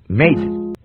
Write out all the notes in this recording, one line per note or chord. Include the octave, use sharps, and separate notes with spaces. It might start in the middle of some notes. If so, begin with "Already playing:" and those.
F3 G#3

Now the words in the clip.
Meade